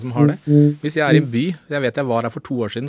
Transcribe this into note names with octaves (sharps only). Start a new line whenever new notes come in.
D3
D3
D#3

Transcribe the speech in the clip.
som har det. Hvis jeg er i en by, jeg vet jeg var her for to år siden,